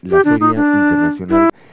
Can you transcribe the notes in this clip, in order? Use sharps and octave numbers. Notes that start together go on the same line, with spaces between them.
G4
D4
D#4
D4
E4